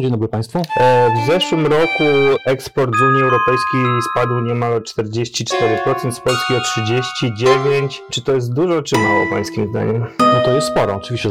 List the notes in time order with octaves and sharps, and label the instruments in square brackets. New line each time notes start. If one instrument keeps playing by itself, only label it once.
[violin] A5
D4
G5
[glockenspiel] D#6 G#6 D#7
C6
E6
[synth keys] F4 F#4 C#5
F#5 C#6 D#6 F6
G4 E5 F5 C6
[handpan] E4 [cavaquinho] B5
[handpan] B3 [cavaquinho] D#5